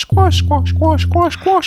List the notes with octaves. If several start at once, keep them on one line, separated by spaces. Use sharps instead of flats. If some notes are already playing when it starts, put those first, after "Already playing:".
F2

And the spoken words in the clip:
squash, squash, squash, squash, squash,